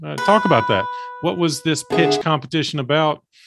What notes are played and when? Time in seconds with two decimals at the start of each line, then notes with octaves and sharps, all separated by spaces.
0.18 B4
1.90 D3 G#4 E5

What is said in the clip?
Uh, talk about that. What was this pitch competition about,